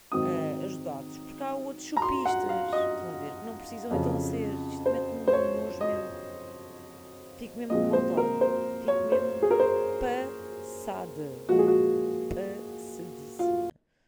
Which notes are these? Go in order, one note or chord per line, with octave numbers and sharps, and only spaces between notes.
G#2 D#3 F#3 C4 D#6
A#5
C6
F#5
F5
D#5
F2 C#3 F#3 C#4
C5
C5
C#5
D#5
A#2 F3 G#3 C4 D#5
C5
A#4
C5
C#5
C5
G#4
A#4
C5
A#2 F3 G#3 F#4
G#4
F#4
F4